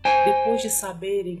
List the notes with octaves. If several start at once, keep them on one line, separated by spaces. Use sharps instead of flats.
C5 G5 G#5